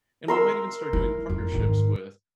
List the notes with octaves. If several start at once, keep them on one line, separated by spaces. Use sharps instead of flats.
A#4 C6 E6
E4
F2
G#2 D#3